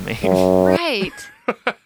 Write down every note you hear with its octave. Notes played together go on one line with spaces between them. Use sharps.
F#2